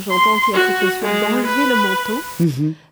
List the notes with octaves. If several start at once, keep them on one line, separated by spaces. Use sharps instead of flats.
C6
F#4
G#3
B4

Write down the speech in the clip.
j'entends qu'il y a cette notion d'enlever le manteau. Mhm.